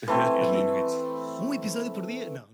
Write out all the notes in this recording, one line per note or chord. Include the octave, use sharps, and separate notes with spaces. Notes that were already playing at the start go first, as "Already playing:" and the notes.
E3 A3 C4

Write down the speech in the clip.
é à meia-noite. Um episódio por dia? Não,